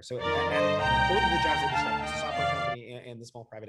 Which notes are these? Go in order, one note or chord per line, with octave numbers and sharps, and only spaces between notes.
F2 D#3 A#4 D5
G2 D3 C5 D#5
C2 A#2 G5 A#5
C2 A#2
D#2 D#3
D2 D3 F5 A5
D#2 D#3 D#5 G5
F2 C3 D#3 D5 F5